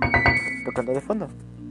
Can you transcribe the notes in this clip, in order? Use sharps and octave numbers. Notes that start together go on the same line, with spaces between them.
C#7
B6
C#7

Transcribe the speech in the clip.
tocando de fondo.